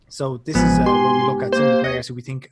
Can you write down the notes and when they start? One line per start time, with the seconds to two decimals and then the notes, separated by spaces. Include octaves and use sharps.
0.55 A1 G#2 F3 B3 G#5
0.86 G4 C6
1.52 A#3 C5
1.84 D#2 C#5 D#5